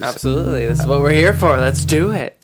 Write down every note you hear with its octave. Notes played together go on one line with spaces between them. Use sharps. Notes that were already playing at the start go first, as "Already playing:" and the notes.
C2 C3 C4
C#4
C4
C2 C3 D#3
F2 C3
F2 C3 D#3
C3